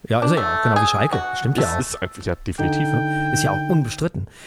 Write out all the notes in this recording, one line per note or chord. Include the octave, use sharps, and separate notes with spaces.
D4
A3
G#4
F#4
A3
D3 D#4 G5